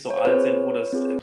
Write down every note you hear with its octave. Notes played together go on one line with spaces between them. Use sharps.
C#5
C5
C4 F4 G#4 B4 C#5
C4 F4 G#4